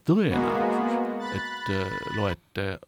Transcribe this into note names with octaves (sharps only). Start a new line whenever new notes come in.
G#3 A#3 B3 F#4
B5 F#6 A6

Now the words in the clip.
tõenäosus, et äh, loete